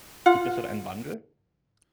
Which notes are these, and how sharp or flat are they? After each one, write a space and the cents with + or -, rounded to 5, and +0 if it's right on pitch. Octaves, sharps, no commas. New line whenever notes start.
F4 +0 F#5 -30